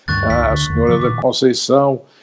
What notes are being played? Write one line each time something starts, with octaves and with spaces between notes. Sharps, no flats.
D2 G2 D#3 C#6 F#6 A6
C#2 G#2 B6
D2 D3
E2 D3
G#2 C#3 F3 D6 B6
A#2 D#3 D6 B6